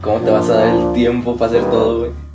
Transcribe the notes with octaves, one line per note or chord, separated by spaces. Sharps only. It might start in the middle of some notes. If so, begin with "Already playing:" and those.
A#2 F3 D4
B1 G2 A#2 D#3 G3 B4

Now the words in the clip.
¿Cómo te vas a dar el tiempo para hacer todo, güey?